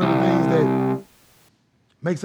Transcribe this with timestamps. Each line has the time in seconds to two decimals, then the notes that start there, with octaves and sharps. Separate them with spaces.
0.02 C2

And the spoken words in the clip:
of the things that makes